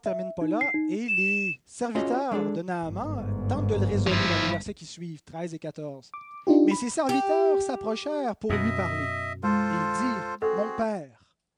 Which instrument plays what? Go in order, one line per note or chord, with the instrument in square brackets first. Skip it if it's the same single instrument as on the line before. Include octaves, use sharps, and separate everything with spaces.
[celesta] E5
D#4
C7
D#4
[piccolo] E7
[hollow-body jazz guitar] C#4 F4 F#4 G#4 C#5 D#5
G#3 D4 G#4 A4
[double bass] G1 G#2
[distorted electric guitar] F3 E4
[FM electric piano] D6
D4 D#4 F4 G4
B5
[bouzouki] G4
[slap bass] F#2 B2 [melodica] D#5 E5
[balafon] G#3 [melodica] F4 A4 C5
[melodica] C4 F#4 G#4 [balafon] A4